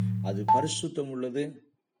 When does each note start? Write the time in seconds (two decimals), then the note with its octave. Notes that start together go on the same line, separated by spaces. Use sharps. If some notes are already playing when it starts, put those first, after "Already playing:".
Already playing: A2 F#3
0.49 A5